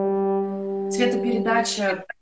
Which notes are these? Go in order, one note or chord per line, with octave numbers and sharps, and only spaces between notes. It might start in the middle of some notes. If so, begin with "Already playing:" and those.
Already playing: G3
G3